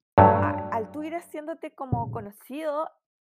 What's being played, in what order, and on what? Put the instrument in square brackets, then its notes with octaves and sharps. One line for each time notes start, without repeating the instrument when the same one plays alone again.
[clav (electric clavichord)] G2 F#3 A3